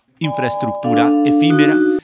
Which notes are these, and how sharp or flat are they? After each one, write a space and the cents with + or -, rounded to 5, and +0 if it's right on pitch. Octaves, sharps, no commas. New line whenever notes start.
D5 +15 G#5 -30 B5 +40
D4 +0 A4 +0 F5 +0
D#4 -15 F#4 +0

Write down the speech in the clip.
infraestructura efímera,